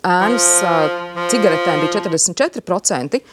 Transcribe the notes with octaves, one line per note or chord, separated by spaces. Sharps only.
F3
F3